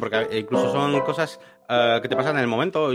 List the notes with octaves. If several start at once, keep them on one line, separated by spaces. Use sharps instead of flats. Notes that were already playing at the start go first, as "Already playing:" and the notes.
A4
G3 C4 A#4 B4 C#5 D#5
A#4 C5 E5 B5
F4 B4 D#5
C#4 G4 E5